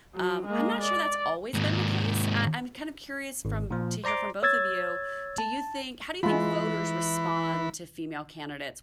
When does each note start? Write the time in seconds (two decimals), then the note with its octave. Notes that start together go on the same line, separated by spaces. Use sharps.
0.15 F#3
0.46 G#3 A#3
0.82 D5
1.55 D#2 G#2
3.45 G#1
3.71 A#2 F3
4.04 C5 D5 A#5 C6 D6
4.43 C#5 E6 G#6 A6
5.38 A5
6.23 E3 G#3 F4 B5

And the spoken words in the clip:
Um, I'm not sure that's always been the case. I, am kind of curious from to hear from both of you. Do you think how do you think voters respond to female candidates?